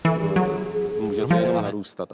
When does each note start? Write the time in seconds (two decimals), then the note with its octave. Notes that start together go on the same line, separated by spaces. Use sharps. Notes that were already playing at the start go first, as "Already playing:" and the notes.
0.05 E3 A4
0.16 G#4
0.27 G4
0.36 F#3 G#4
1.30 F3 C5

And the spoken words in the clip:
eh, můžete Promiňte, jenom ale- narůstat.